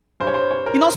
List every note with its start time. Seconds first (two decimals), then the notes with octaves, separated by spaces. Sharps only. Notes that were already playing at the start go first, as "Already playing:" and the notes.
0.20 G2 G3 C5
0.27 C#5
0.34 C5
0.51 C#5
0.66 A#4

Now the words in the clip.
E nós